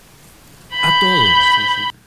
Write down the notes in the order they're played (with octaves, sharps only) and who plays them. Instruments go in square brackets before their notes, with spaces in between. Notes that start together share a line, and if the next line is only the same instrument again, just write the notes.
[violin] B5 G6